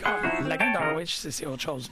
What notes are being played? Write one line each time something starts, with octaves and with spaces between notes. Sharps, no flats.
G#4 F#5 C6
F3 D#4 E4 F#4 C5
C4
C#5 G5 A5
C#3 E3 D#4 A#4 D#5